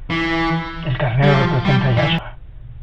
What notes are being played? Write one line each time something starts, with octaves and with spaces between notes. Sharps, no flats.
E3
G3
F3
G3
E3